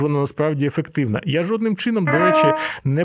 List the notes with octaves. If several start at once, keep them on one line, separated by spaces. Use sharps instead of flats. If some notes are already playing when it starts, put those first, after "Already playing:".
D4
E4
D#4